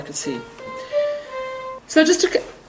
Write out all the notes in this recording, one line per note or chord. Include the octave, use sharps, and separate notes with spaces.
A#4
C5
D5
C5